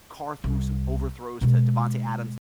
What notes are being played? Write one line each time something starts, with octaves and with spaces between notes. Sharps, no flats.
C2
B2 G#3